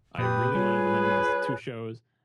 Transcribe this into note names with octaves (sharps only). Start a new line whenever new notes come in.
A#2 G4 B4 D#6
G3 F4 G#4 C#5 G#5